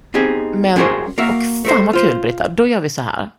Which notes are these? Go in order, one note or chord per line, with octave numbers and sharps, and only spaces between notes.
B3 C4 D#4 G4 G#4
G3 C#4 F#4 G#4 A#4 C5
A#3 F#4 A#4 E5
A3 A#4 C5
F4 C5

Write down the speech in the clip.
Men, och fan vad kul Britta. Då gör vi så här.